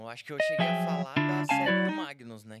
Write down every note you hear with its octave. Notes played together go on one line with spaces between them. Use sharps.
D#5
F3 F#3 G#4 E5 G5
D3 D4 E4 F4
C#2 C#4 F5 G#5 A5
F#3 G#3 E4 F#4 D5
D#4